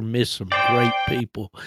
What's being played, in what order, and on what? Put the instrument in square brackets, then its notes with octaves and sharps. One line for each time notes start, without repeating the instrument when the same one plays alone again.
[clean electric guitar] C5 D5 [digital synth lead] G5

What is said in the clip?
miss some great people